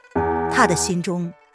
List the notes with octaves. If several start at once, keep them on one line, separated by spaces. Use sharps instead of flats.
E2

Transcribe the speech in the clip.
他的心中